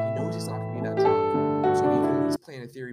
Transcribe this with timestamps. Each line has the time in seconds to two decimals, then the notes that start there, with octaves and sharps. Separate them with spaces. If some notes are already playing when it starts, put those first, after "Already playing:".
Already playing: A2 E5
0.16 E3 A3
0.47 A2
0.76 E3
0.81 A3
0.97 G4
1.05 G2 A4
1.34 D3 A3
1.64 G2 F#4
1.84 D4
1.93 D3 A3
2.03 E4